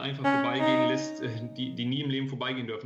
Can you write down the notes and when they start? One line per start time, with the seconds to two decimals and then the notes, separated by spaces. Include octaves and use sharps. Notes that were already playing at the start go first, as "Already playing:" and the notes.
0.24 C#4
0.60 D#4